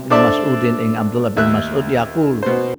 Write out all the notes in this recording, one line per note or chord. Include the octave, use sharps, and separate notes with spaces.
D4 A4 C5 D5 E5 A5
D#2 E5 F#6
B2 C5